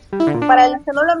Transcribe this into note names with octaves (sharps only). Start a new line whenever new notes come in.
G3
E4
D3
A#2
D4